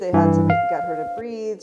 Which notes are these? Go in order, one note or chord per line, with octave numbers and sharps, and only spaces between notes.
G2 E3
F5